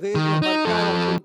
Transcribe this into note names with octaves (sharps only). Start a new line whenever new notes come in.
D#3
D#4
F3 A4